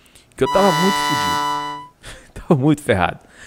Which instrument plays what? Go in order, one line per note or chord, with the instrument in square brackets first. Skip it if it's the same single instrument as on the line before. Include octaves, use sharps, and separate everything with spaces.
[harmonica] D3 B5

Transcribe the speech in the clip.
que eu tava muito fudido. tava muito ferrado.